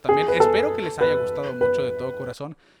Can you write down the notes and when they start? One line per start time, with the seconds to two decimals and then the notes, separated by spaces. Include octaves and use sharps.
0.09 G#4
0.28 B4
0.40 A4
1.01 B4
1.61 B4